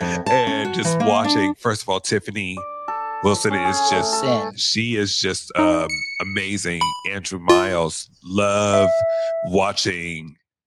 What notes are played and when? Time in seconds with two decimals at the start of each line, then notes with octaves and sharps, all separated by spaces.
0.01 F2
0.26 A5
0.47 C#4
0.65 F#4
0.85 E3
1.00 A#3
1.24 D4
2.57 D5
2.88 A4
3.50 C#4
3.65 G#4
3.92 A3
4.13 A4
5.59 D#4
5.89 C#7
6.81 B5
7.50 F4
8.73 E5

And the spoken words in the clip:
and just watching, first of all, Tiffany Wilson is just Wilson. she is just um amazing. Andrew Miles, love watching